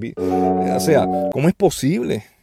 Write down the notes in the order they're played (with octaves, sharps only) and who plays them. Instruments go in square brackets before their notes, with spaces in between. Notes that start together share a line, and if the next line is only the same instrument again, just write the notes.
[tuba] F#2 [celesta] A4
[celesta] F#5
E5
F#5
[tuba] F#2 [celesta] E5
[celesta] F#5
D5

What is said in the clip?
Eh, o sea, ¿cómo es posible